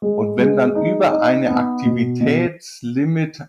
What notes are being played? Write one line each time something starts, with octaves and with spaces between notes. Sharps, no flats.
G#3
G#3
D#4
D#4
B3
B2
B2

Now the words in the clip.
und wenn dann über eine Aktivitätslimit,